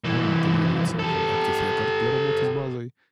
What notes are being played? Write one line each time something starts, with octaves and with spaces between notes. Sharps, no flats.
C2 E3
G4 A4